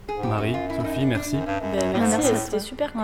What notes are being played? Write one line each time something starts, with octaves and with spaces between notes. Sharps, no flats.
G#4
G#2
G4
F2
F#2 F#4
F4
E4
E4
D#4
D4
D4
F#2
C4
G2 C#4
F#2
F#2
A2
G#2
D4
A2 C#4